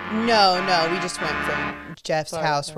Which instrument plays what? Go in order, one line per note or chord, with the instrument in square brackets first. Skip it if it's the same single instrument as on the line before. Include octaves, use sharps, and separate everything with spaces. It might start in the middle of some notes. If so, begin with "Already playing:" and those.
Already playing: [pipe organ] F#2 F3 A3 D4
A5 C#6
D3 G#3 D4 F4 F#5 A5
D2 D3 F3 G#3 F#5 A5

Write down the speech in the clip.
No, no, we just went from Jeff's Sorry, house sorry.